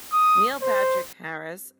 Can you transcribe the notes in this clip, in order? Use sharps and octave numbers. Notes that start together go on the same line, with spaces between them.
D#6
C5